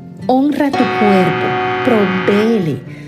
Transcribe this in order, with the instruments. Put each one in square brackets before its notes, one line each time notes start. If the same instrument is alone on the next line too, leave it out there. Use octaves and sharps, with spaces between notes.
[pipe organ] G#2 B2 C#4 [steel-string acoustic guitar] F#4